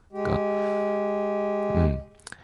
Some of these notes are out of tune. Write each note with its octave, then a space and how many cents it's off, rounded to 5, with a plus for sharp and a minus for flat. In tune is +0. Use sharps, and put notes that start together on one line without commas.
G#3 +0 G4 -15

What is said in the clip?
그러니까 음,